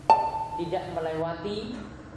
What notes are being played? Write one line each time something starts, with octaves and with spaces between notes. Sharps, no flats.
A5